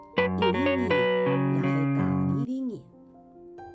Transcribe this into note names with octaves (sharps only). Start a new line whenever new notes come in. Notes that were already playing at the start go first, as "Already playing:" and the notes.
F#2 B4
A#4
F#3
C#5
F#3 B4
C#3
C#3
F#2